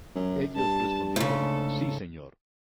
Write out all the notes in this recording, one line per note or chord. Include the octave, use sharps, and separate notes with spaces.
F#2
G2 A5
D2 G#2 C#3 A4